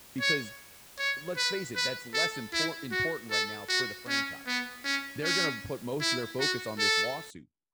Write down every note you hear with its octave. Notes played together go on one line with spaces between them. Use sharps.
C#5
C#5
B4
B4
A4
E4
F#4
A4
F#4
C#4
B3
C#4
C#4
E4
F#4
A4